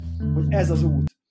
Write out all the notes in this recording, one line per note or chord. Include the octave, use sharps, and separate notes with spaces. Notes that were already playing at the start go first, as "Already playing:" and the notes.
Already playing: E2
D3 A3
E2
D3 A3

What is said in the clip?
hogy ez az út.